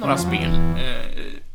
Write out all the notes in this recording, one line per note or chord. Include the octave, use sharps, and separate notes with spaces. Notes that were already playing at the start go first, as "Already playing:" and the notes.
C#3
F3
F2
F#3
E2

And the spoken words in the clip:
några spel. Eh,